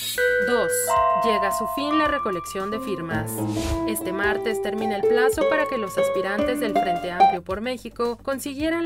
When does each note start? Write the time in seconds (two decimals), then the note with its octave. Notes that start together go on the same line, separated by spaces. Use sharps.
0.18 B4 F#6 G6 B6
0.87 E5 F5 A#5 C6
1.91 D6
2.72 C4
3.11 A2
3.38 G#2
3.57 E4
4.01 E4
4.23 G4
4.81 G5
5.03 A4
5.41 C#5
5.98 C#5
6.38 D4
6.76 F5
7.20 G5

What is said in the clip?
2. Llega a su fin la recolección de firmas. Este martes termina el plazo para que los aspirantes del Frente Amplio por México consiguieran